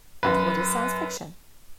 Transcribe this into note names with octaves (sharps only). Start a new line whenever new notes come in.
F#2 B4